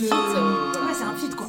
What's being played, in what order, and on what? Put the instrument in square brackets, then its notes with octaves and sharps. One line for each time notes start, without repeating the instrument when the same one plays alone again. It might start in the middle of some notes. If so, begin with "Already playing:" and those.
[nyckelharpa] C#4 F4 [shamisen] A4 [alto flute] C#6 [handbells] D#6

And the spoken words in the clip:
fit. euh, voilà, ouais, c'est un fit, quoi.